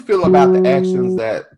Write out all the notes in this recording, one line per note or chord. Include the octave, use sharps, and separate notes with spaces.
F#3 F#4